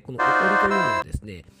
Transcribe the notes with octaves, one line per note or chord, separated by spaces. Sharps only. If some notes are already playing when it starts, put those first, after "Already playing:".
D#4 F4 F#4 C5 D5
E4 C5 E6